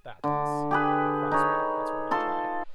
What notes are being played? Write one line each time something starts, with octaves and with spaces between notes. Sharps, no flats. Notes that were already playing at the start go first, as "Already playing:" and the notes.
D3
G4 G#4 B4
D#4 G#4 C#5
F4 A4 C6